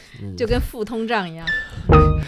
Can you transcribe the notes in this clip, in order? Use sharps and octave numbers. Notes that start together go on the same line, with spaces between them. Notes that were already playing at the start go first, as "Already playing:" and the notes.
A6
G1 D2 D#3 D#6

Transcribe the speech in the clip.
就跟负通胀一样。